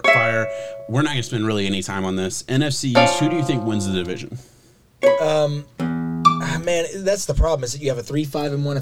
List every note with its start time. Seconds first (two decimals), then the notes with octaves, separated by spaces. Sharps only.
0.04 C#5 E5
2.95 F3 C#4 D5 F5
5.03 C#5 B5
5.80 E2
6.25 D6